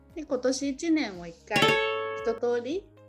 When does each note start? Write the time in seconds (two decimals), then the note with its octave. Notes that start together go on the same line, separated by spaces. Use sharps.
1.56 C#5
1.62 A4
1.68 C#5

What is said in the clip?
で今年1年を一回 一通り